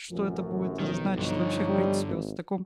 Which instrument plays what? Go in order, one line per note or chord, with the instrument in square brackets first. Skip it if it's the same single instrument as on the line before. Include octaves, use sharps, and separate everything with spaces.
[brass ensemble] A1 F#2 C3 [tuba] F3
[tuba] G1
[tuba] B1 [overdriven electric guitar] D#3
[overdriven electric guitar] G2 D3 [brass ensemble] F3 D#4 C#5
[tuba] G3
G#1